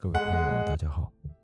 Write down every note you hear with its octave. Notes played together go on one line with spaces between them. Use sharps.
G#3 F#5
G#3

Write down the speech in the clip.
各位朋友，大家好，